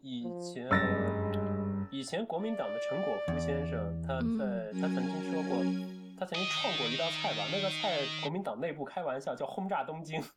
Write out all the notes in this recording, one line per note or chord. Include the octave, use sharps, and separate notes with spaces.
F3
F#1 G2 G3 G#3 E6 A6 A#6
D5
E2
F#3 C#4 A#4 G#5 G#6
D#3 D#5